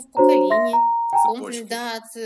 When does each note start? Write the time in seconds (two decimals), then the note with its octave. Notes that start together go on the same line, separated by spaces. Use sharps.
0.17 D4 F#4 C5 C#5 A#5
0.50 E5 C6 A#6
0.73 A#5
1.13 G5 G#5 A#5